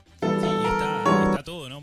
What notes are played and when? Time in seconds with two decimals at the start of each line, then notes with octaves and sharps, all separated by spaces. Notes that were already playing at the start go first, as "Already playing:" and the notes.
0.22 E3 G3 B3 D4 F#4 A4
0.43 A4
0.64 A#4
1.05 E3 G3 B3 D4 F#4 C#5